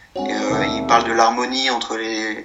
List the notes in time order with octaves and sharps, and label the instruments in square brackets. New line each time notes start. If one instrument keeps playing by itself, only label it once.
[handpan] G#3 D4 F#4 [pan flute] C4 [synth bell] C#5 F#5 G#5
[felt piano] D#2 [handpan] B2 E5
[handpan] F3 E4 G4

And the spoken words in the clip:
Il parle de l'harmonie entre